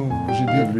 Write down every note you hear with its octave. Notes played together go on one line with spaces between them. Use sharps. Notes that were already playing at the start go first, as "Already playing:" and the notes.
F2 G#5
G3 G5
D#3 F5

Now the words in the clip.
um gibi,